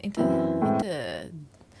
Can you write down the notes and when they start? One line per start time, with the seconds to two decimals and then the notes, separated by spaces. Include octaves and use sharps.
0.17 F#2 E3 C4 E4
0.62 A2 E3 G#3 C4